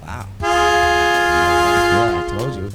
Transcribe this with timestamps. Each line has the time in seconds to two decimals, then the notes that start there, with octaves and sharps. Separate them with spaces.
0.42 F4 G#4